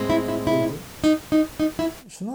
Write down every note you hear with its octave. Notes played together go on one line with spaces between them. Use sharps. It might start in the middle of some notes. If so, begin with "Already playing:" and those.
Already playing: A2 G#3 C4
E4
E4
E4
D#4
D#4
D#4
E4